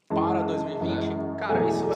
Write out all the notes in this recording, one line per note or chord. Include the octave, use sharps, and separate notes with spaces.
F#2 E3 G#3 A5
F#2 E3 G#3
E2 B2 F#3 A3 G#5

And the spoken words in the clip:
Para 2020? Cara, isso vai.